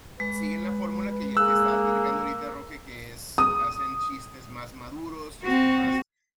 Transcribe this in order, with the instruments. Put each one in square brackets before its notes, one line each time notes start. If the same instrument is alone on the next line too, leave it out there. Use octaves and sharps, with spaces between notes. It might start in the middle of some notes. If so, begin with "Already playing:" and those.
[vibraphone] G#3 [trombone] B4
[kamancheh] A#3 [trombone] G#4 [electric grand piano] E6 F#6
[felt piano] D#6
[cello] C4 [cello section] F#4